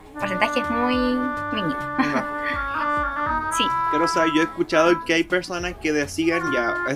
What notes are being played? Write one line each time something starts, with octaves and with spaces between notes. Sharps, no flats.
D4
D4
C#4
D#4
D4
C#4
D4
D#4
D#4
E4
E4
F#4
F4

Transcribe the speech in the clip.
porcentaje es muy mínimo. sí. Pero o sea, yo he escuchado que hay personas que deciden ya